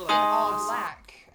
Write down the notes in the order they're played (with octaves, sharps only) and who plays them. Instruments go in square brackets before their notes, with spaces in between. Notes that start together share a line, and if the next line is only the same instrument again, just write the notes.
[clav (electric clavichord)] G#3 D#4 G#4 [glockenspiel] C6 D#6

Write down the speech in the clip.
of like in all classic. black.